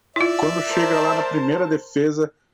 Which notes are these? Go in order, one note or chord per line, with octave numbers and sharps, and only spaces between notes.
E4 F4 D5 E5
A#4 C5 A5